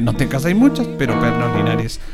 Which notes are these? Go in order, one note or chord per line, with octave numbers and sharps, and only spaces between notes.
E3 A#3 D#4
E3 A#3 D#4
E3 A#3 D#4 F#4
E3 A#3 D#4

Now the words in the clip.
no te casas hay muchas, pero Pernos Linares,